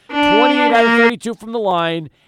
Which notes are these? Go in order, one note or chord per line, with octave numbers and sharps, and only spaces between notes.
D4
A#3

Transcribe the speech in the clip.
28 out of 32 from the line,